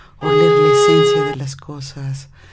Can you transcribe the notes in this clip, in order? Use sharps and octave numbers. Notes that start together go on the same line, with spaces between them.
G#4